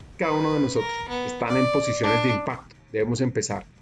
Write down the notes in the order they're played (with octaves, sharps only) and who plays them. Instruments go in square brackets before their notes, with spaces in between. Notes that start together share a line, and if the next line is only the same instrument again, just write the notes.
[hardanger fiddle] B4
A#4
B3
D5
D4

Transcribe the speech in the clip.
cada uno de nosotros están en posiciones de impacto, debemos empezar